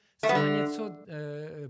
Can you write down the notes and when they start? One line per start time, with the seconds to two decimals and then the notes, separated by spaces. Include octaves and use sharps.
0.23 A3
0.29 B3
0.35 D3